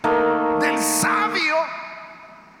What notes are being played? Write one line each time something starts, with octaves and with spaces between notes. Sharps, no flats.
D#3 A3 A#3 D#5